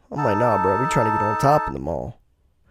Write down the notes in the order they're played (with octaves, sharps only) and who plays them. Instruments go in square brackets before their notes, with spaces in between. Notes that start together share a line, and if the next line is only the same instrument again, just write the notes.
[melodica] D#4 A4 A5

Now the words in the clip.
I'm like, nah, bro, we trying to get on top of the mall.